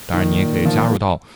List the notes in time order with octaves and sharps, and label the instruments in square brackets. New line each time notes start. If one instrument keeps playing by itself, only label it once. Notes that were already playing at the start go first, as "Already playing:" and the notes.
[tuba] A#2 [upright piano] D#3
[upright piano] F3